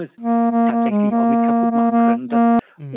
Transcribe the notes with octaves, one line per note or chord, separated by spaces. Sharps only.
A#3
A#3
A#3
G#3
A#3
A#3
A#3
A#3